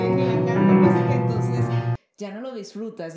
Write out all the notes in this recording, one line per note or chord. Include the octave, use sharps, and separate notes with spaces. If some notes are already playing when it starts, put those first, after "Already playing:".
Already playing: A#2 F#3
C3
E3
E3 G3
F#3
B2 F3
B2
B2
A#2